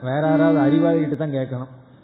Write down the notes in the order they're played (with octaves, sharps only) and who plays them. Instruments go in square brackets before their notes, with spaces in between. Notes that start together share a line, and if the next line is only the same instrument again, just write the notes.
[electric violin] D4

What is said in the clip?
வேற யாராவது அறிவாளிகிட்ட தான் கேட்கணும்.